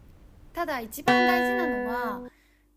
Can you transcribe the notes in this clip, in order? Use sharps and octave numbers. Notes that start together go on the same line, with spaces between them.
B3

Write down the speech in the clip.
ただ一番大事なのは、